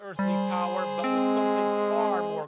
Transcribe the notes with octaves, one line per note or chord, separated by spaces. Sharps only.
G3 G#4 C5
G#3 C4